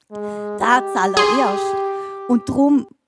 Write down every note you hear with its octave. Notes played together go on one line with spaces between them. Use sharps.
G#3
G4
G#4 C6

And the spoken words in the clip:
Das zuallererst. Und darum,